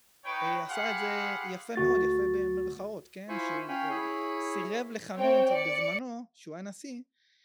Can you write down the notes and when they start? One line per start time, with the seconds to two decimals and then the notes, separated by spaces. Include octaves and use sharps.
0.24 D#4 B4 C#5 G5
0.70 G4 G#4 F5 F#5 B5 C6
1.76 D2 F#4 A6
3.29 E4 F4 C5 G#5 B5 C#6
3.68 C#4 C#5 F5 G5 G#5 B5
3.90 E4 G#4 C#5 B5
5.17 C4 C#5 G5
5.50 D5 C#7